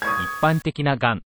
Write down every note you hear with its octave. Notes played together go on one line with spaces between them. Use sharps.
C#6 D#6 G#6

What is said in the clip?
一般的な癌、